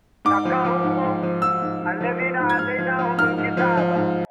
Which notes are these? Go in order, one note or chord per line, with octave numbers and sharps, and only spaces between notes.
G#2 D6
F3
F3
G#2
G#2
F3
F3 E6
G#2
G#2
F3
F3
G#2
G#6
G#2 F6
F3
F3
G#2 F6
G#2
F3
F3
G#2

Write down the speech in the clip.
تقاهم الذين آتيناهم الكتاب